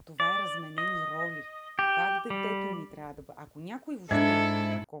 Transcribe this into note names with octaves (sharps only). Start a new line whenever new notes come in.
D5
D#5
G4
G3
G#2 D4 E4 A4 G#6